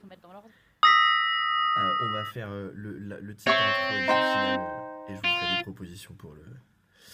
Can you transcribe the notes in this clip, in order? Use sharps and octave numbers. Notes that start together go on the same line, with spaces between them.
D#6 E6 A#6 B6
C4 C#5 E5 C#6
D#4 C5 G5
F4